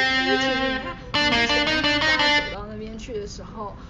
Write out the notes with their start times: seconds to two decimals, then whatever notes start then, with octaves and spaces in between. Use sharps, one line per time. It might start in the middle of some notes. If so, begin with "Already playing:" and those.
Already playing: C4
1.15 D4
1.32 A#3
1.49 D4
1.67 D#4
1.84 D4
2.02 D#4
2.19 D4